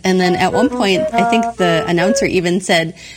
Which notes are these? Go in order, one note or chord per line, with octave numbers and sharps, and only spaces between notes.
F#5
B4
B3
D#5
A#3
A4
C#5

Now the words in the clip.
And then at one point, I think the announcer even said,